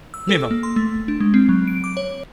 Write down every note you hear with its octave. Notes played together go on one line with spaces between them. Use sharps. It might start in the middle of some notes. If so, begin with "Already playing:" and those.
E6
A4
A#3
C6
A3
D4
G#3
C4
F#3
D7
D6
C#5